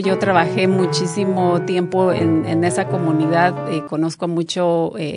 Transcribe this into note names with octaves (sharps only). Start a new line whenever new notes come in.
G#3
B2 A3
A2
B2
F#3
C#3
B2
C#3
D3 E3
B2
E3
C#3 F#3
B2
G#3
G#2 A3
A2
B2
B2
C#3 D4
D4
D4